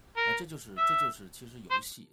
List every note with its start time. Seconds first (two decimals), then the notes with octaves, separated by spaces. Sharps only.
0.17 A#4
0.78 E5
1.71 C5